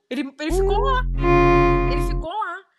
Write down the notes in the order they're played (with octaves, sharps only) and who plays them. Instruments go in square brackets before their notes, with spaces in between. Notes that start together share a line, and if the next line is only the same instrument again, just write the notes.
[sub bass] F1
[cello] C#3 F4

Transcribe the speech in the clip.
Ele, ele ficou lá. Ele ficou lá.